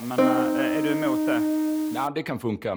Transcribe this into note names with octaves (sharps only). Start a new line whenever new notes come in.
C4 D#4